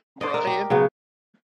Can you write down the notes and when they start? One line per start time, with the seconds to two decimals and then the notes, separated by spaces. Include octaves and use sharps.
0.21 C5 D5 D#5
0.34 A#4
0.47 G4
0.70 C#3 F#3 B3